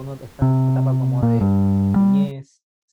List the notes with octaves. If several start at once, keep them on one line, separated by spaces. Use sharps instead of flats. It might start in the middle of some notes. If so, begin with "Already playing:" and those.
C3
A#2
G2
G3